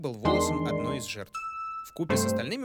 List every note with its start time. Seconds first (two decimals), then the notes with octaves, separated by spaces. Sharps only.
0.25 E2 D#3 G#3 D4 C6
1.35 E6
2.09 G2 C3 A3 C5